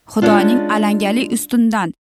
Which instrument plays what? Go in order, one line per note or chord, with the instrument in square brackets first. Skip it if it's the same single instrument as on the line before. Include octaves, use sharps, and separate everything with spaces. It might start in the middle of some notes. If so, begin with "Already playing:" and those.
[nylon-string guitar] G#3 C#4 D4 F4